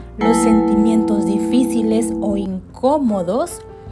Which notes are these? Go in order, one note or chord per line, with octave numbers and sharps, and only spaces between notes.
F#3 A3 A#3 E4 B4 G#5